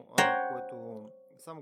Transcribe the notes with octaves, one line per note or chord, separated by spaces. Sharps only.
C5 C#5 F#5 G5 A#5